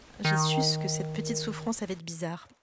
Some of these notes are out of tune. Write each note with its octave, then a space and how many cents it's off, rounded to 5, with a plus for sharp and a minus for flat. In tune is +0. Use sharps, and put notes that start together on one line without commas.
D#3 +5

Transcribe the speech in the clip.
J'ai su ce que cette petite souffrance avait de bizarre.